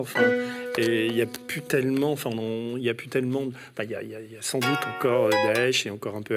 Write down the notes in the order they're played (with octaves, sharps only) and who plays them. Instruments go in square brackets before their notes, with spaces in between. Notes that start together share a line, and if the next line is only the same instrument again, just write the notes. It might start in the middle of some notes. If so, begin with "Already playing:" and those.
[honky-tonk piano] B3 F#6 B6
[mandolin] C#4 F#4 A#4
[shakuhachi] C5
[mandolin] G#5 B5
G4